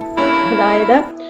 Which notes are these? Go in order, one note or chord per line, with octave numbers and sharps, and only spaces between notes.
G2 A#3 C#4 E4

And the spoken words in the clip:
അതായത്